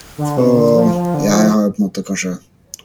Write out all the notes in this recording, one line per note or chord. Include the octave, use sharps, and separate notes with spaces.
D3
C3
D3
F3
F3
D3
F3